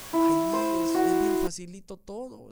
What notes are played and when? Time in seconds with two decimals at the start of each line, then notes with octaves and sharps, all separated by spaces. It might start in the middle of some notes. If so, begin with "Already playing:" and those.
Already playing: C#5
0.13 E4
0.53 C5
0.94 F#4